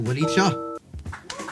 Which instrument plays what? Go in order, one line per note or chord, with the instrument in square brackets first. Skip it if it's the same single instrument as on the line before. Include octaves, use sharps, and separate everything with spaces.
[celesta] E4 A#4 D5 A5 [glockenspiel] E6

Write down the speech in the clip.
Waleed Shah.